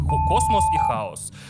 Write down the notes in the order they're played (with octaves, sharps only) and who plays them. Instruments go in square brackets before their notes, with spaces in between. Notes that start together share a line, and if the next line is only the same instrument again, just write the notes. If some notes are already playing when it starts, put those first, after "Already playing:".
Already playing: [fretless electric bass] F1 D#2 C#3
[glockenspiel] A5
A5
A5
G#5